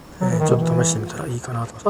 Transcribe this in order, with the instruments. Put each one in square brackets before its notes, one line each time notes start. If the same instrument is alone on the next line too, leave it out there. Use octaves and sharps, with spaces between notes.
[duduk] F#3
E3
D#3
B2
E3